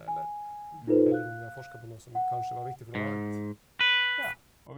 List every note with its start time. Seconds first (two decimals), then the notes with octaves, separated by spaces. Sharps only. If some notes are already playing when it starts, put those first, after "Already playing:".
0.08 G#5
0.87 D#4 F4 A4 B4 C5
1.12 F5 F#6
2.15 F#5
2.95 G#2
3.81 B4